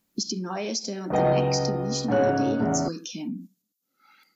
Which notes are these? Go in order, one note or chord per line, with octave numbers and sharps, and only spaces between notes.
C#2 F#3 B3 D#5 G5
G#2 C#3 C#5 F#6
E2 C#3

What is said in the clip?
ist die neueste und die nächste. Denn die Idee dazu gekommen?